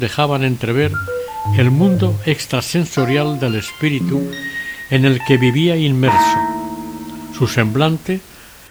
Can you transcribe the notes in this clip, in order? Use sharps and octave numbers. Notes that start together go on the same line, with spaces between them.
F#2
F6
B4
A5
G#2
B2
C5
G#2
F4
F6
C6
F2
C#3
A#6
A5
D#2 A3 E4 F#5 A#5